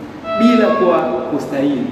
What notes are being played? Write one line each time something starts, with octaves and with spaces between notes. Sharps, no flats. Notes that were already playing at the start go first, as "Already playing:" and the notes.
E5
C#5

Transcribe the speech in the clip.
bila kuwa kustahili.